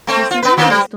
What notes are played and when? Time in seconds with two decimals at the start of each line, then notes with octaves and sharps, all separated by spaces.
0.07 A3 C4
0.31 F4
0.42 B3 B4
0.57 D#3 A#3 C4
0.70 G3